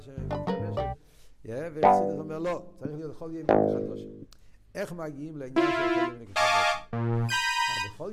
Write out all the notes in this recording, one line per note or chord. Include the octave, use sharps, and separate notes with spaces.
G1
D4 A5 B5
C#3 F#3 G3 A#4 B4
G#2
B1 G3 G4 D5
G2 B3
G#1
E4 F4
D#5 F5 G#5 A5 C#6 D6
A#2
A#5 B5 G6 D#7